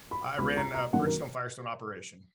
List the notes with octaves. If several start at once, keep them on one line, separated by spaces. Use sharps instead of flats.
B5
C#2 C#3 G#3 B3 B5
A#5
A#5
F#2 D#3 A#3 F#5
A#4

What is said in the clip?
I ran a Bridgestone Firestone operation.